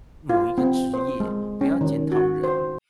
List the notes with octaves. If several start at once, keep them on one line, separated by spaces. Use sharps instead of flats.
F4
C4
C5
G#3
C#4
D#3
F#4
C5